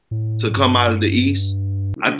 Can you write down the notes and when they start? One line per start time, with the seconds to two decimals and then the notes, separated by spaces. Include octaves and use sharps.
0.11 A2
0.50 A2
0.56 G2